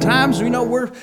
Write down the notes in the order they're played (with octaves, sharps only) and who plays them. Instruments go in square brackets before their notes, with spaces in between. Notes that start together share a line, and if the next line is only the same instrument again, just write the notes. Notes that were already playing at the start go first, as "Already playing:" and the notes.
Already playing: [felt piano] C#2 C3 E3 A3 C#4 [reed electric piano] E4 G#4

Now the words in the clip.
times, you know, we're,